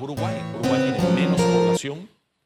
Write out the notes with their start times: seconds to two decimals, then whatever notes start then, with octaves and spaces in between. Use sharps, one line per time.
0.17 A2 E3 C#5
0.63 G#2 C#3 B3 C4
0.99 F3 F#3 C4 C#4
1.38 F3 F4 A#4